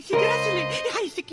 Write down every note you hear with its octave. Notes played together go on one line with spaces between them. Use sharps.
C#2 A#4 C5 D#5